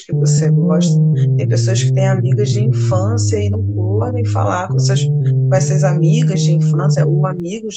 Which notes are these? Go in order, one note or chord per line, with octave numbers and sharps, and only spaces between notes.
D3
D#3
F3
D#3
C3
A#2
C3
A#2
C3
A#2
C3
A#2
C3
A#2
G#2
G2
G#2
G#2
C3
D3
C3
D3
D#3
D#3
D3
D3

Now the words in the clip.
que você gosta. Tem pessoas que têm amigas de infância e não podem falar com essas, com essas amigas de infância ou amigos